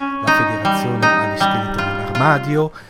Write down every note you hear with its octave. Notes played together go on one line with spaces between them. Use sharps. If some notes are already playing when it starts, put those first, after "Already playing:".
Already playing: C#4
D#4
G3
D#4
G3
F4
F4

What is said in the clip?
la federazione ha gli scheletri nell'armadio,